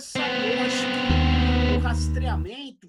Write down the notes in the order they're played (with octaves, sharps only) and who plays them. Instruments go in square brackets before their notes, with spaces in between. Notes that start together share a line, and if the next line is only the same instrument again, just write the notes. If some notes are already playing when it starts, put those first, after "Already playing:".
[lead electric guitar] B3 C4
[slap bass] D#2